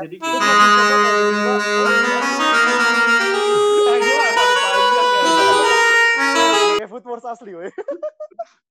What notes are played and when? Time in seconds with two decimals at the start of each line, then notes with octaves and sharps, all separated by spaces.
0.23 E4
0.40 G#3
0.59 G#3
0.77 G#3
1.04 G#3
1.31 G#3
1.58 G#3
1.85 A#3
2.03 B3
2.21 C#4
2.39 D#4
2.53 A#3
2.66 B3
2.79 A#3
2.93 A#3
3.07 A#3
3.20 G4
3.34 G#4
4.01 A#4
4.19 A#4
4.37 B4
4.56 C#5
4.73 B4
4.91 B4
5.24 E4
5.37 G4
5.51 G#4
5.63 A#4
6.18 C#4
6.35 E4
6.53 G#4